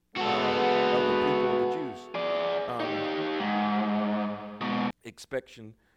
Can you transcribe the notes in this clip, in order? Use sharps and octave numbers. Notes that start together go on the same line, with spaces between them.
G#3 B3 F#4 A4
G#4 D5
D#4 G4
G#2
G#2 B2